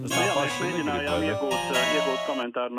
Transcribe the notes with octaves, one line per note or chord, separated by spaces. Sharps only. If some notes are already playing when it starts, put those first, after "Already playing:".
C5 C#5 F5 F#5 G#5 C#6
B3
G3
F3 G#5 A#5
C#5 D#5 E5 F#5 A#5 B5